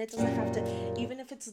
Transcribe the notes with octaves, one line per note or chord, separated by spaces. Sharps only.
F#2 A#2 G3 A#3